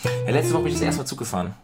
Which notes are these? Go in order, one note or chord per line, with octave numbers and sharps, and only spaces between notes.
B2 B4
B2
G#4
F4
E2
E4
E3 D4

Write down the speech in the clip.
Ja, letzte Woche bin ich das erste Mal Zug gefahren.